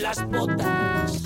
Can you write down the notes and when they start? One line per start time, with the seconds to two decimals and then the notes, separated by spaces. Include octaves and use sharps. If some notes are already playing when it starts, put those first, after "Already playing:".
0.17 A2 F#4
0.33 C3 E4
0.41 E3
0.48 D#3 E4
0.64 F#3 F#4
0.79 G3
0.95 D#4